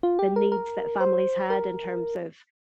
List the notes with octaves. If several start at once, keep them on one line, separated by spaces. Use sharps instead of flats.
F4
G4
A#4
A#4
C5
A#4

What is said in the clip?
the needs that families had in terms of